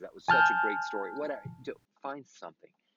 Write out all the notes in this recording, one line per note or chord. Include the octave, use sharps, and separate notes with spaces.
G#5 A5 F6 G6